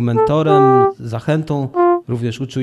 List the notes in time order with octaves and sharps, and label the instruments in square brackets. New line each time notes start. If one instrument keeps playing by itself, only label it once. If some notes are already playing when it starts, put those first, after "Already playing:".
[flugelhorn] A4
G4
F4